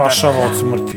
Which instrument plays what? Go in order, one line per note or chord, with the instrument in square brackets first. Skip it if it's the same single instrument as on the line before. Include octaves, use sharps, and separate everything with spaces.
[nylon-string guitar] G2 A#4 E5
[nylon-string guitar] G#2 [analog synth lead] F#4